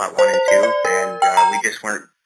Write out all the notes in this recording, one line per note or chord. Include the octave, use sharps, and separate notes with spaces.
C5
C5
D5
D5
A#4
G5
A#5